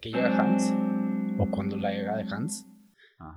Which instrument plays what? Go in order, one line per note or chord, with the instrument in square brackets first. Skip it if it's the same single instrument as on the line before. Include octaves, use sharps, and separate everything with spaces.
[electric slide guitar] F#3 G#3 C4 D4 C5 G#5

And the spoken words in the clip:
que llega Hans, o cuando la llega de Hans,